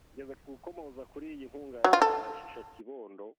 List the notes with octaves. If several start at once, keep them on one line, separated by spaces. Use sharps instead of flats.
F#3
F4
A4